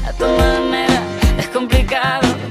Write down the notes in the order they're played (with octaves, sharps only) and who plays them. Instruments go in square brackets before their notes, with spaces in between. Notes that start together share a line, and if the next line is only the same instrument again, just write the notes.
[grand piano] F4 A#4 D#5